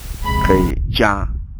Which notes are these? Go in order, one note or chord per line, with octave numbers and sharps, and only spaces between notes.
C3 F3 G#3 B5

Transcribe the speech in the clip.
可以加